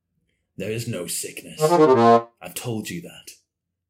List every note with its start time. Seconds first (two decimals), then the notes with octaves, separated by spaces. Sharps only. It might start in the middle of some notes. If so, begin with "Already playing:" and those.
1.60 D#3
1.68 F3
1.76 D#3
1.84 C3
1.93 A#2